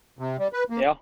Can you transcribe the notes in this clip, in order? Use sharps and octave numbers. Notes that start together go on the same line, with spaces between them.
C3
G3
B4
A#3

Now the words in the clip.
Ja.